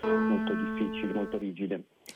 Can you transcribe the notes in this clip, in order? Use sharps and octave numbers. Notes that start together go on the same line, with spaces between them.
A3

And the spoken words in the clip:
molto difficili, molto rigide.